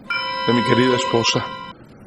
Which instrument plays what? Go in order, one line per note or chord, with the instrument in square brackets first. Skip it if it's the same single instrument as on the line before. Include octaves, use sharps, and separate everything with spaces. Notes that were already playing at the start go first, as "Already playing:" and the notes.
[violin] C5 B5 [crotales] F6 D7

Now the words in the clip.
de mi querida esposa.